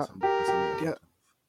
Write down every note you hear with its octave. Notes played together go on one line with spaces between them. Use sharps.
G4 A#4
G4